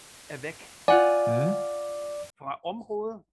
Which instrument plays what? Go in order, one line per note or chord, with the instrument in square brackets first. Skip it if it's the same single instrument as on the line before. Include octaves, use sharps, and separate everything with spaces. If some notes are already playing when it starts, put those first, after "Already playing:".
[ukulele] F4 F#5 G#5 [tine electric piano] D5